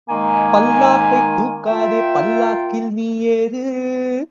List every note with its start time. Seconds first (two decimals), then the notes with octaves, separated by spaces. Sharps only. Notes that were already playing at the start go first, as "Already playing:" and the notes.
0.09 D#3 G#3 A#3 G#5
1.66 A#3 F4 E5 G5